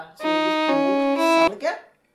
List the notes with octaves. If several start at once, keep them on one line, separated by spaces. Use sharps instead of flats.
D#4
C#4
E4